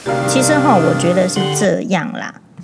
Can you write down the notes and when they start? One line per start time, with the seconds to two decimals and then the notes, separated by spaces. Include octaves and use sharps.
0.06 D2 C3 D#3 D4 G4 A#4 F5 A6
0.23 G2
1.36 D3 G4 F#5 C6 F#6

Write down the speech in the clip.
其实哈，我觉得是这样啦。